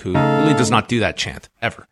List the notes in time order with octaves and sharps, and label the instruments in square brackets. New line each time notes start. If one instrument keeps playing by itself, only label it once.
[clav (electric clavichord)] C#3 D#4 [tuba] A3 [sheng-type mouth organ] A4 F5